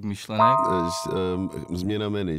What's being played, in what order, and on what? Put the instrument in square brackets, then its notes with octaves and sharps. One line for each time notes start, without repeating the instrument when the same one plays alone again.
[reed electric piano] E5 A#5 C6 D#6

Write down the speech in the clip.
k myšlenek. Eh, změna menu,